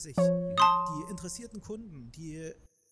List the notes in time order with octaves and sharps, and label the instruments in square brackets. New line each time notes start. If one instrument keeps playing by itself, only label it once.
[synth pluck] F3 C#5
[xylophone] A5 C6 D#6